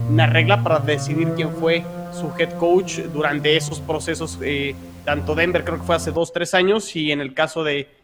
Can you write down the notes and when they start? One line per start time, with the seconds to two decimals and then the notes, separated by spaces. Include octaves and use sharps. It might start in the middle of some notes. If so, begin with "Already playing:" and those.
Already playing: A#2
0.67 C#3
1.11 E3
1.55 F3
2.43 F3
2.88 E3
3.32 D3
3.76 F2
5.08 F2
5.53 F2